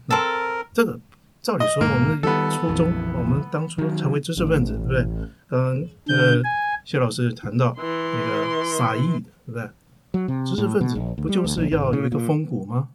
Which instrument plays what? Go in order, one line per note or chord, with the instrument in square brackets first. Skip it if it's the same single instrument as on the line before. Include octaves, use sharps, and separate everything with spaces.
[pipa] C4 A4 [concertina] A#4
[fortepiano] D#5
[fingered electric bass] E1 G#2 [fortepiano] A#3
[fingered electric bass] D#3 G3 [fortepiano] B3 A4
[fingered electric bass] A#1 F2 E3
D#3 F#3
[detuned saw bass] A1
[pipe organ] D3 G6
G#5
[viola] E3 C6
[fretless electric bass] F#3
C3
A2
B2
A#1
D2
G3
D2
A#1
G#1
C#3
A#2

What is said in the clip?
啊、这个照理说，我们的初衷，我们当初成为知识分子，对不对？刚刚那个谢老师谈到那个撒义的，对不对？知识分子不就是要有一个风骨吗？